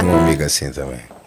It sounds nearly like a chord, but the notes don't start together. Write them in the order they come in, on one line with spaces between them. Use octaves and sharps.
B3 F#3 E4 F3